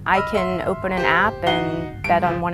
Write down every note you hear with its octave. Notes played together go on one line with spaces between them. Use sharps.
D#5 B5 E6 F6
E5 C6
G4 C5
D#4 F#4 F#5 F#6 C7 G7
G2 D7
C#3 F3